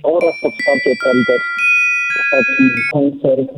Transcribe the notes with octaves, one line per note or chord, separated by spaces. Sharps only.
D7
B6
F6
D#7
G#6
C#7